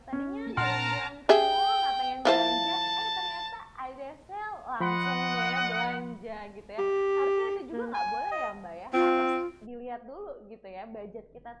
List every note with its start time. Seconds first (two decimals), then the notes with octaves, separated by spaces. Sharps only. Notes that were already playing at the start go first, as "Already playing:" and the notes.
0.13 C#4
0.57 A#2 D4 A#4 F#5 A5 A#5 C6 F6
1.29 G4 G#4 E5 G5
2.25 F3 E4 C5 A5
4.80 F3 D#5 F#5 B5 C6
6.79 G4
7.73 A#3
7.94 G#5
8.32 D#5
8.94 C4 F4